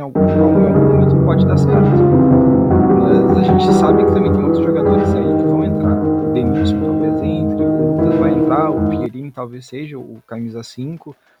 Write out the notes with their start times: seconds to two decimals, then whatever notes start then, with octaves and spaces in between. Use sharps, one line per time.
0.15 F#2 D#3 D#4
0.35 D#3 E3 D#4
0.55 F#2 G3 G4
0.74 C#3 G#3 G#4
0.94 F#2
1.14 E3
1.33 F#2
1.53 C#3
1.68 G#4
1.72 G#2 G3 G4
1.92 G#2 F3 F4
2.11 C3 E3 C4
2.31 C3 E3 C4
2.50 G#2
2.70 G#2 F#3 F#4
2.89 E3 G3 G4
3.09 E3 G3 G4
3.29 G2 F#3 F#4
3.48 G2 F#3 F#4
3.68 E3 G3 G4
3.87 E3 G#3 G#4
4.07 G2
4.26 G2
4.46 E3
4.65 E3
4.80 G#4
4.85 G#2 G3 G4
5.05 G#2
5.24 D#3
5.44 D#3
5.64 G#2
5.83 G#2
6.02 D#3
6.22 D#3
6.42 G#2
6.61 G#2
6.81 D#3
7.00 D#3
7.21 G#2
7.40 G#2
7.59 D#3
7.79 D#3
7.98 G#2 E3 E4
8.18 G#2
8.38 D#3
8.57 D#3
8.77 G#2